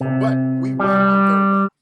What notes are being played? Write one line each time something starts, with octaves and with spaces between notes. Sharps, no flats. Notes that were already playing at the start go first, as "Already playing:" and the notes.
C3
G3